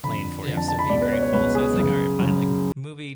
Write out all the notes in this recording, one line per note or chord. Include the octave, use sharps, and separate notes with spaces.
F2 D3 B5
F2 D3
A5
A5
B5
C#2 B2 D5
B4
C#5
C#5
C#2 B2 B4
G#4
F#2 C#3
F#2 C#3